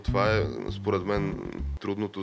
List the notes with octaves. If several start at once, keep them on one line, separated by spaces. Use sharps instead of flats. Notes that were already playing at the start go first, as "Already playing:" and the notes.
B2
G1
A#3
G2
D#3
D#3
B3
E4
C#2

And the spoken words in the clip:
това е, според мен, трудното